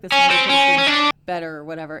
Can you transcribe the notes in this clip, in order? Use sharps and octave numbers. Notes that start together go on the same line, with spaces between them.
C#4
C4
C#4
C#4
D4